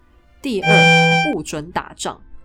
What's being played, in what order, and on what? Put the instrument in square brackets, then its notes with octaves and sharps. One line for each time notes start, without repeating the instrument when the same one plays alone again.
[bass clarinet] E3 [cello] G5